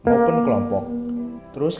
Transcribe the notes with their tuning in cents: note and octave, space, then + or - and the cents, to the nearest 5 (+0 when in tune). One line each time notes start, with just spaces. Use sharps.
A#3 +15
A#3 +45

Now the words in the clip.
maupun kelompok. Terus